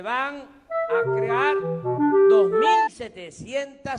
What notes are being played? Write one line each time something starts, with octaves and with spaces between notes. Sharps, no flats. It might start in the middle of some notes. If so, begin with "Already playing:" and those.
E5
A#4
C3
G4
E3
B2
D4
G4
A4
A5